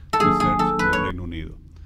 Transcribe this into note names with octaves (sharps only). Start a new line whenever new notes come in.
A4
D#3 F#3 A#3 D4 G#4
G#4
A4
B4
C#5